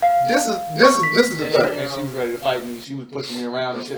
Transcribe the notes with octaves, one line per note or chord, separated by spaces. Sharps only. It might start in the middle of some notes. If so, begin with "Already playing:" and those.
F5
C#6
B6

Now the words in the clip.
This is this is this is the thing. And she was ready to fight me. She was pushing me around and shit.